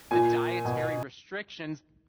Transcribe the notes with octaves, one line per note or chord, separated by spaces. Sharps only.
A#2 G#5
B2